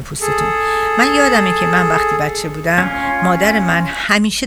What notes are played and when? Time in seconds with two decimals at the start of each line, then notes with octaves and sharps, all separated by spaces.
0.21 G#4 A4
2.78 C#4 F4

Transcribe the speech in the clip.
پوستتون. من یادمه که من وقتی بچه بودم مادر من همیشه